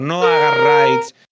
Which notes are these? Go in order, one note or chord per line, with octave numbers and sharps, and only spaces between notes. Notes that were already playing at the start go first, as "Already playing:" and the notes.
A#4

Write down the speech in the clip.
No hagas raids